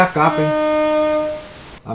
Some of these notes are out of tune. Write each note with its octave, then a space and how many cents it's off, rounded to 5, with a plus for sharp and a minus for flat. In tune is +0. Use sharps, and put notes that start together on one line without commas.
D#4 -30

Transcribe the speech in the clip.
a capa, hein? A